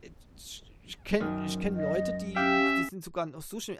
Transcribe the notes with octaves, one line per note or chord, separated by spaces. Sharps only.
F#2 D#3
D#5
C#4 G4 E5 F5 G5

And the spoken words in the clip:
ich kenne ich kenn Leute, die, die sind sogar noch so schnell.